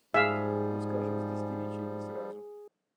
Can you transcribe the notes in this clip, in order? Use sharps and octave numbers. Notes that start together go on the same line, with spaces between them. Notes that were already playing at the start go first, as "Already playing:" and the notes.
G#2 F3 G3 G#4 E5 F5